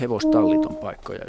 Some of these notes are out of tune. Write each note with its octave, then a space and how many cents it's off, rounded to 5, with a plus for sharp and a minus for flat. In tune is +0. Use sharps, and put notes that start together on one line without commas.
D#4 -5